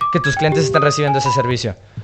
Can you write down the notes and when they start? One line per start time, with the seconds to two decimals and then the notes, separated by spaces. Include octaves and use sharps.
0.01 D6
0.24 G#6
0.37 G5
0.52 G4
0.74 D#6
1.08 G#5
1.26 B5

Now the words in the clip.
que tus clientes estén recibiendo ese servicio.